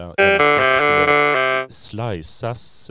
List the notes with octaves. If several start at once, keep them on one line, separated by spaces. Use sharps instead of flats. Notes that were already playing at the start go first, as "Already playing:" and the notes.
G3
D3
C3
D3
D3
C3